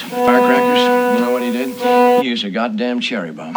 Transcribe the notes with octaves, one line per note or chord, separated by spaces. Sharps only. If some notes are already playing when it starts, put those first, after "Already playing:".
B3
B3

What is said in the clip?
Firecrackers? You know what he did? He used a goddamn cherry bomb.